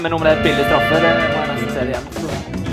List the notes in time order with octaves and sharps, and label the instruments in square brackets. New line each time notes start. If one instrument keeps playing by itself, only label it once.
[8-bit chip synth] C#2 A3 B3 [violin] D5 F5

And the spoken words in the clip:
Men om det er et billig straffe, det må jeg nesten se det igjen. Så.